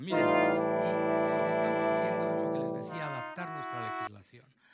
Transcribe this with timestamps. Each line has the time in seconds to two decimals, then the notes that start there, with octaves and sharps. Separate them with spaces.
0.12 A2 E3 G3 D#4 F4
0.58 D4 E4
2.89 D#4 F4
3.35 E4 F#4